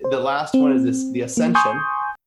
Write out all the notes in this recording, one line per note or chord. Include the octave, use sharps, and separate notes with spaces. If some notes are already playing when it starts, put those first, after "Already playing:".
C5
C4
A#3
G#5 C6 C#6 D#6 G6